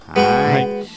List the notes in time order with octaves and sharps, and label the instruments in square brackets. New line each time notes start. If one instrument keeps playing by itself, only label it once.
[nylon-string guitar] G#3 [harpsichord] B3 F#4 G5 [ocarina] F#5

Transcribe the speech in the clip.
はい。はい、